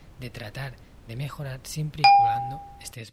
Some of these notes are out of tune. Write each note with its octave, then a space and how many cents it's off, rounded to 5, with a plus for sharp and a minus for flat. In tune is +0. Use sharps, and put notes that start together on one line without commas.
G5 +40